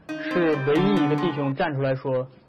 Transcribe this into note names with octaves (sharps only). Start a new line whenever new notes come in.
D#4
C4
G3
D3
B3
G#3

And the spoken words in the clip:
是唯一一个弟兄站出来说